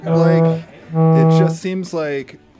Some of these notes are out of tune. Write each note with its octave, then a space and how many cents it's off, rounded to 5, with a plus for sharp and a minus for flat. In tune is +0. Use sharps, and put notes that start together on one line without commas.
E3 -10
E3 -35